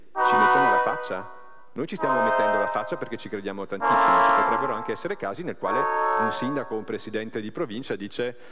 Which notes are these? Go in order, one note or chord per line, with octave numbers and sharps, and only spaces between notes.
D#4 F#4 B4
D#4 G#4 C5 E5
A#3 C#4 E4 A4 C5
D#4 F#4 A4 C#5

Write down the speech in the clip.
ci mettono la faccia. Noi ci stiamo mettendo la faccia perché ci crediamo tantissimo, ci potrebbero anche essere casi nel quale un sindaco o un presidente di provincia dice